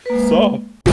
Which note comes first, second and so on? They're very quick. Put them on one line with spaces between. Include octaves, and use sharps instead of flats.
B4 A#3 G#3